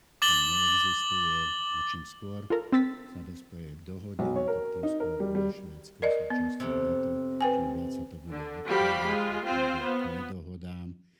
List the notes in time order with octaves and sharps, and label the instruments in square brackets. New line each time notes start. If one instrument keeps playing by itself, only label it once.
[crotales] D6 A6 F#7 G7
[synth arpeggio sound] F4 A4 A#4
C4 E6 A6 B6
[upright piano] B1
C#5
A#4
D#4
A#4
G3
G3
[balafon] A#4 D5 D#5
B3
[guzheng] F2 C3
[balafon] B4 G5 G#5
[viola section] D3
F3 G3 F#4 G4 F5 B5
G#3 F4
C4 F4 C5
B3